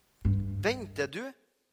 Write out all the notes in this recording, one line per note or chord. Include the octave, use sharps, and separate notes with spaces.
G2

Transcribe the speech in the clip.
Venter du?